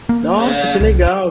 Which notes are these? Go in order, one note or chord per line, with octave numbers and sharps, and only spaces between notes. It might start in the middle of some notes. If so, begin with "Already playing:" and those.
A#3
C2